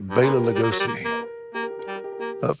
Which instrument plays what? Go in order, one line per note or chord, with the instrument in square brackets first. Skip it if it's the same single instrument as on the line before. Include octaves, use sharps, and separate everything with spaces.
[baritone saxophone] G2
[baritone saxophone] A#2 [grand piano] B4
[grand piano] A#4
G4
A#4
[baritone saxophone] G3
A#3
F#3
G3
A#3
A#3
[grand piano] B4
A#4
[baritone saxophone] A#3 [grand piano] G4
[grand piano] A#4
G4
A#4
[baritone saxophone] G3 [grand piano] G4
[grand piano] A#4
G4
A#4
[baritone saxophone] A#3 [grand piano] G4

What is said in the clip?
Bela Lugosi up